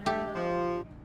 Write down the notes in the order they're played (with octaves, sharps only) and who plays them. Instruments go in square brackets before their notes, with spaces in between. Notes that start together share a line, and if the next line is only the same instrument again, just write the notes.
[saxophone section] A3 [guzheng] G4
[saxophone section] F3